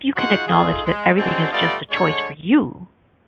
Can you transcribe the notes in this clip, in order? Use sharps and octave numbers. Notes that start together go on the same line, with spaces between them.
G#3 D#4 F4 F#4 C5 F#5
A3 D#4 F4 G#4
G#3
D3 F#3 G#3 C4
G3 A3 B3 F4 D5 D#5
D3 G#3 C#5